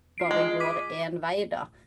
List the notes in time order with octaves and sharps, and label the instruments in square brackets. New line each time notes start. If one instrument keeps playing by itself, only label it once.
[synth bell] F4 C7 D7
[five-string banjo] G#3
[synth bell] D6 B6 D#7